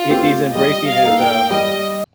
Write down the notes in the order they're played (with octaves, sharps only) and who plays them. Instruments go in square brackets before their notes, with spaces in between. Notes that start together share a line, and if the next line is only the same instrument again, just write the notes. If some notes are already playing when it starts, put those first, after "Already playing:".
Already playing: [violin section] F4
[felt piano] A3 C4 G4
[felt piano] G3 [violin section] D#5
[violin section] F5
[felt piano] A#3 D#4 A4
[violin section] G5
[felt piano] G3 [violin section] D#5